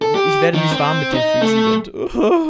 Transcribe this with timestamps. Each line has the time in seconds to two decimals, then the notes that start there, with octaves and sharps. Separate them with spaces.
0.02 A4
0.15 G4
0.54 D#3
0.71 C4
1.14 D#4
1.41 A3